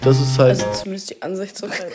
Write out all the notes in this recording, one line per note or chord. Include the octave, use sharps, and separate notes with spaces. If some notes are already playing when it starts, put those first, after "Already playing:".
C3
G#2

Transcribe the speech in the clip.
das ist halt Also zumindest die Ansicht so.